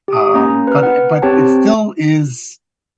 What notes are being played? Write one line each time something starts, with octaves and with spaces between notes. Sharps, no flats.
G4 D#6
A#3 C#4 A#5
B4 F6
F#5
C4 G4 C#5 G5 A5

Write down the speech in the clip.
Um, but but it still is,